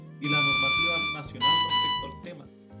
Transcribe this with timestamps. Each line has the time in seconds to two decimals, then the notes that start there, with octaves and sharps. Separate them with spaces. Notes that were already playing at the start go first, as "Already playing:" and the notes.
0.27 D6
1.41 B5
1.71 B5